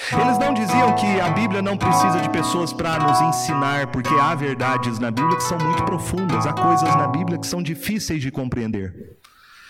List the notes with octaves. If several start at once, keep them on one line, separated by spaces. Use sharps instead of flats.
A2 E3 B3
A3
A2 E3 B3
A3
G#3
A2 E3 A3
A2 E3 B3
C#4
D#4
A3
B2
B2 E4
F#4
E4
B2
B2 C#5
B2
B2 B4
B4
A4
B4
A2 E3
A4
A2 E3 G#4
F#4
A2 E3 C#4